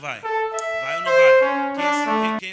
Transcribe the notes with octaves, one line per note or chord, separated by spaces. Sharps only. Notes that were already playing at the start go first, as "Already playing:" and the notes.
A4
E5
C5
C#4
D4
A3